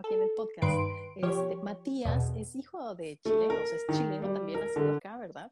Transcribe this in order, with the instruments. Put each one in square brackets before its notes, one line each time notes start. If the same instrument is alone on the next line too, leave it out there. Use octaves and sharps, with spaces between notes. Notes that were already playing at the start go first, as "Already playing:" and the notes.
[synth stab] A4
G2 D#3 B4 C6 D7
F3 G4 C#5
E2 B2
[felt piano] A3
A#4
D#3
G3
A#4
D3